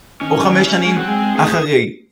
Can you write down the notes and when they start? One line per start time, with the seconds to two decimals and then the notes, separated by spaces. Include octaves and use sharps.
0.21 D#3 C#4
0.41 D#3
0.60 E3
0.85 G#3
0.96 F#3 C4
1.08 G#3
1.36 A3 G#4